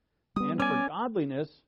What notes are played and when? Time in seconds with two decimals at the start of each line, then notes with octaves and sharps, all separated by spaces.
0.36 G3 B3 D#6
0.60 C#4 D5 G#5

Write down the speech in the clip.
and for godliness